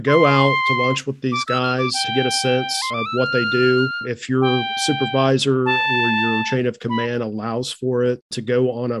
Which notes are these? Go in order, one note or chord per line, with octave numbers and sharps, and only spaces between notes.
C6
D6
E6
F6
D6
G5
C6
D6
E6
F6
G5
A5
B5